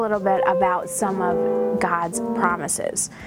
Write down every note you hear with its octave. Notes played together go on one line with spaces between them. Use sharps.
C5
E2 A3 G4 B4
G3 A3 A#3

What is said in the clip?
little bit about some of God's promises.